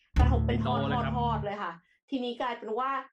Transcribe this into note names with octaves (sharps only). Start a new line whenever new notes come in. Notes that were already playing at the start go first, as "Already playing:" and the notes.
D2 A2